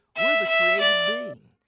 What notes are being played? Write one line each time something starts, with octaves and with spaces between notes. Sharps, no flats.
E5
E5
D5